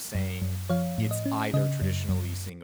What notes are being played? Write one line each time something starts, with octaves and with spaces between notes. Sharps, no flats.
F#2
F#2
F3 C#5 F5
A2
D#5
C#4
C#3 D#5
F#2
F#2